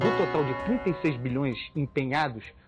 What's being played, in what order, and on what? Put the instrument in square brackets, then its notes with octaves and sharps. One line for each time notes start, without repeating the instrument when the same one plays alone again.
[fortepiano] B2 F#4 [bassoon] C#4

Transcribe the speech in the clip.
Do total de 36 bilhões empenhados